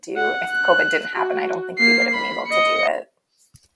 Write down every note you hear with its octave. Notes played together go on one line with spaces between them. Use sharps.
F#5
F#6
F#4
A#3 C7
B5
D#5 C#7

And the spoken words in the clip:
do. If COVID didn't happen, I don't think we would have been able to do it.